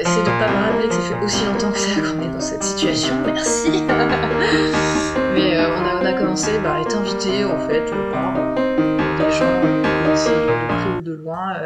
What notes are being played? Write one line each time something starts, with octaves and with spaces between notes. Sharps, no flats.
F3
A#2
C2
A#3
F3
A#2
C2
A#3
G3
D#3
C3
D#4
G3
D#3
C3
D#4
A#3
D#3
D#2
D#2
A#3
D#3
D#2
D#2
C4
D#3
D#2
F4
C4
D#3
D#2
F4
A#3
G3
C3
D#4
A#3
G3
C3
D#4
C4
D#3
D#2
D#4
C4
D#3
D#2
D#4
A#3
A#2
A#1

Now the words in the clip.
Essayez de pas me rappeler que ça fait aussi longtemps que ça qu'on est dans cette situation. Merci. Mais euh, on, a, on a commencé bah, à être invité en fait euh, par euh, des gens qu'on connaissait de, de près ou de loin